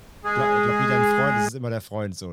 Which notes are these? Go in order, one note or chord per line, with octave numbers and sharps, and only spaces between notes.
G#3 G#4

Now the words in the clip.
Glaub, glaub nie deinem Freund, das ist immer der Freund so.